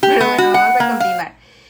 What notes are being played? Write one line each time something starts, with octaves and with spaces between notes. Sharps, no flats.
G4
B3
F#4
F#5
A#3
F5